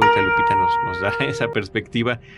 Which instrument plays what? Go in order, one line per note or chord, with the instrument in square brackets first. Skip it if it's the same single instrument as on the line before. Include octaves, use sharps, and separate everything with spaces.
[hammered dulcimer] A#4